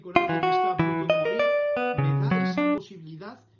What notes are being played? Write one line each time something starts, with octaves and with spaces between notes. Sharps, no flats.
F4
E3
F#4
E3
D#5
A#4
D5
B3
C#3
F#3
D4